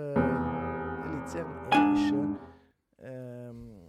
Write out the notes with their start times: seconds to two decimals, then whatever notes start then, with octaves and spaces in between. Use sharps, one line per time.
0.16 F1 E2
1.72 G#2 D4 G#5